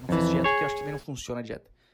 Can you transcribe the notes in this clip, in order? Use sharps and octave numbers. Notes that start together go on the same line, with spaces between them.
F2 E3
G#4 C#5